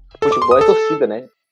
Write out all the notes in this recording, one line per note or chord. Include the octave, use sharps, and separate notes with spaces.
A4
D6
C6
D#6
A4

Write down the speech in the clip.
futebol é torcida, né?